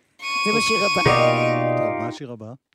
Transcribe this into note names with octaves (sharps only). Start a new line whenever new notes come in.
C#6 D#7
B2 A#3 D#4 F4 G4 D5 D#5